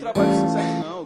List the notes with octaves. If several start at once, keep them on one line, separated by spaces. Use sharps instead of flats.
E3 G3 A3 C#4 F4